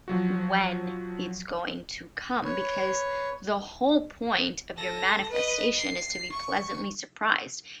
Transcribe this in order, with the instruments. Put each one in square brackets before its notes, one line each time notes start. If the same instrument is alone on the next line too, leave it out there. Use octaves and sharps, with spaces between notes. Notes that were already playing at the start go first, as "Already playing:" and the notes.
[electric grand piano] F3 F#3 F#4
[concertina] B4 C#5
[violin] A4 A#6
B4 D#5
C7
C#6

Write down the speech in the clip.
when it's going to come because the whole point of your manifestation is to be pleasantly surprised.